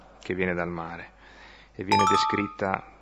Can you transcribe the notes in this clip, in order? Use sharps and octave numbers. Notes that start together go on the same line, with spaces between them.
A5
D6
E6
D#6